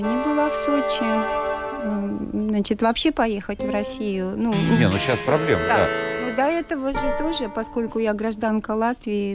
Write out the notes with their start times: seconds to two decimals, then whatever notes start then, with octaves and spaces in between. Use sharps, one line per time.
0.03 A3 D4 G4 D5
3.59 C4
4.53 E3
4.92 G#3 F4
5.27 E2 C#3 A3
6.94 D4 A#4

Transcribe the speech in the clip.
не была в Сочи. значит, вообще поехать в Россию. Ну, Не, ну сейчас проблема, да. да. Ну, до этого же тоже, поскольку я гражданка Латвии,